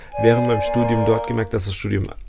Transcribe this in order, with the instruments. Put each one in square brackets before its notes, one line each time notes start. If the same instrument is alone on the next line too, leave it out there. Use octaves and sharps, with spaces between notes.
[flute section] C5 D5 G#5
[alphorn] A#3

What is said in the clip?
während meinem Studium dort gemerkt, dass das Studium